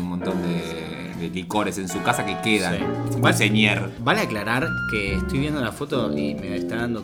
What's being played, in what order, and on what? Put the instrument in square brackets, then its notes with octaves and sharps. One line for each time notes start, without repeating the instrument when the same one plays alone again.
[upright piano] F#3 G3 E4 F4 A#4
[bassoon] A3 [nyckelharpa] F#4 G#5 [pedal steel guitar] F#5
[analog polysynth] A#2 C#4 D4 G4 G#4
[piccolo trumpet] C5
[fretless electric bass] B1 [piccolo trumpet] F6
[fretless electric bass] C#2 F#3 [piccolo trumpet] F4
[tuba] D2
F2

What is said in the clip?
un montón de, de licores en su casa que quedan. Sí. Señer. Vale aclarar que estoy viendo la foto y me está dando